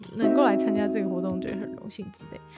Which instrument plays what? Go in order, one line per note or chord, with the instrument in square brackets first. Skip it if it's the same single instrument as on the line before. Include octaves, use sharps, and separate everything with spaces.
[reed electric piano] C4 D#4 F#4 E5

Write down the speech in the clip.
能够来参加这个活动，觉得很荣幸之类。